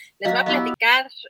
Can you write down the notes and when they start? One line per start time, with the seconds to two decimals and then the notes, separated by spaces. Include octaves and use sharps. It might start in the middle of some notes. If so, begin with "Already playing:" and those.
0.25 F#3 D#5 F5
0.46 B3 E4 G4 D#5 F5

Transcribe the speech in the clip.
les voy a platicar